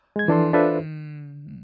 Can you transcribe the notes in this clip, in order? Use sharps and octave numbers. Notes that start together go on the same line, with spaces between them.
G#3 G#6
E3 D4 A4 C6
D4 F4 A4 B4 C5 E5